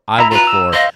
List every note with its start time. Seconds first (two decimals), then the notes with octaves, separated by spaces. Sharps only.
0.19 E4 A#5
0.32 F4 B4 A#5
0.47 E6
0.73 C5 D#5 F5